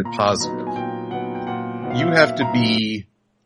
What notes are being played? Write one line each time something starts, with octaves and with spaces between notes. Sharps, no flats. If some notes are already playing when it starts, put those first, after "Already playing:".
A#2 A#5
F#3 B3 D#4 A#5
G#5
A#2 G5
F#3 B3 D#4 F#5
G5
A#2 F#5
F#3 B3 D#4 F#5
F5
E5
F5
A#2 E5
A#5
F#3 B3 D#4